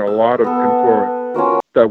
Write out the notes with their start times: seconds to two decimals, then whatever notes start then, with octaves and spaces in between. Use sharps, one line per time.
0.07 E6
0.44 B3 A4
1.34 C#4 F4 F#4 A#4